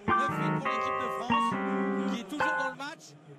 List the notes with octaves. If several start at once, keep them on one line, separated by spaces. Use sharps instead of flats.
A3 F4 G5 D6 G6
D#3 F#3 G#3 A4 A#4
G4 C5 C#5 D#5
A#3 A#5 C#6
G3 G#3 C4 C#4 G4
C5 G#5 A5 C6 F#6